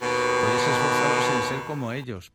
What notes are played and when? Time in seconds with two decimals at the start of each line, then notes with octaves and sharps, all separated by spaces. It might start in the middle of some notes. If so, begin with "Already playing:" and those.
0.02 D#2 B2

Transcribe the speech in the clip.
Podéis esforzaros en ser como ellos,